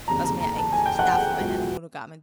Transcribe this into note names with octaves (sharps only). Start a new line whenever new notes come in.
F#1 E2 C3 D#3 A#5
A#5
A#5
A5
G#5
G5
F#5
G5
C#2 B2 F#3